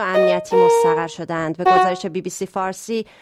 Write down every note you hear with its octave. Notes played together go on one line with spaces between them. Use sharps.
D#5
A#4
F#4